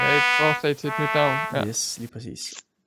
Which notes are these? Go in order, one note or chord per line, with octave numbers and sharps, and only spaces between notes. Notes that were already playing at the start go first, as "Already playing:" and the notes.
Already playing: B3
A3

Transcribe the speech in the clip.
Ja, et forslag til et nyt navn. Ja. Yes, lige præcis.